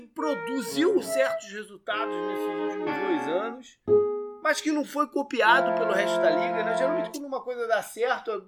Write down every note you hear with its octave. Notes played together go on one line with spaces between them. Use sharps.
A#4
C#3
E5
D#4 G#4 C5
A#3 C#4 D4 F#4
G#4
F3 A3 E4 F4 A#4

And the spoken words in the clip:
produziu certos resultados nesses últimos dois anos mas que não foi copiado pelo resto da liga, né? Geralmente quando uma coisa dá certo,